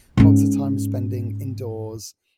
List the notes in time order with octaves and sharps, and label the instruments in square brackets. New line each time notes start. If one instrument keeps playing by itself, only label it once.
[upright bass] G#2 C#4